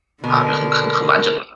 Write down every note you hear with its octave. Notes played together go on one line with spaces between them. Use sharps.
B2 D3 A#4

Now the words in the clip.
啊，就很很很完整了。